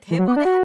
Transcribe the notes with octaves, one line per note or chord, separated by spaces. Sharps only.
E3
F#3
B3
D4
F#4